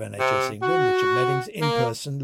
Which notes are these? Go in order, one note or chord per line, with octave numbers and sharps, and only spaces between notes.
C3
F#4
A#3